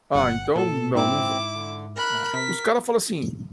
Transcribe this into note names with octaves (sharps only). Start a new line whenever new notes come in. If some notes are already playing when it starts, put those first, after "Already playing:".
G1 F#5
A#2 A4
G#2 C4 E4 D6
D3
A#4 B5 F#6
C3 B6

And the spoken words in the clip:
Ah, então não, não vou. É. Os caras falam assim: